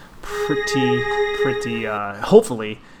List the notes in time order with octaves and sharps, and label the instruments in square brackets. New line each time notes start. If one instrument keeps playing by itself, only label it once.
[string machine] G#4 A#6